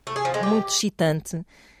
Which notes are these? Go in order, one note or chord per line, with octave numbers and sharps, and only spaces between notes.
A3
G#4
F3
G#3
G4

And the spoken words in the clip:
muito excitante.